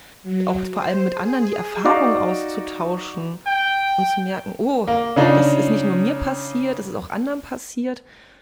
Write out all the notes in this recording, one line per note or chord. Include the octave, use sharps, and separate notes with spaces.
F#3
C5
G#4
D#4 F#4 D5 F5 D6
G5
A#3
C#3 D4 D#4 F4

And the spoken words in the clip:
auch vor allem mit anderen die Erfahrung auszutauschen und zu merken, oh, das ist nicht nur mir passiert, das ist auch anderen passiert.